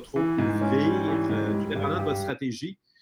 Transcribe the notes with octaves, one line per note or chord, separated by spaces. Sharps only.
E3
G#2
C#4
G3
E3
G#2
G3
G2
G4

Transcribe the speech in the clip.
trop ouvrir, euh, tout dépendant de votre stratégie.